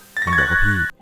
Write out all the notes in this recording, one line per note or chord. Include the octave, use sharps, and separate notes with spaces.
A6
A#6
C#6
G#6
F#6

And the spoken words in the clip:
มันบอกว่าพี่